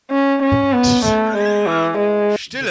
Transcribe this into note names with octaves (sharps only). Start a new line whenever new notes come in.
C#4
C#4
B3
A3
G#3
E3
G#3